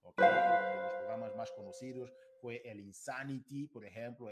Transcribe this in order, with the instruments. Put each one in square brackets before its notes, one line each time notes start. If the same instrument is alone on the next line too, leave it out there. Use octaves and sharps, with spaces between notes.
[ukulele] B4 C5 F5